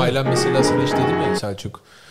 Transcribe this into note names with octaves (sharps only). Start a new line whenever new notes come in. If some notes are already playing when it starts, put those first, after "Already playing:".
A#2 F3 G#3 D#4
F#4
G#4
F2 D3 G#3 A#4
B4
A#4
F#2 D#3 G#3 G#4
F#4
G#4
F#3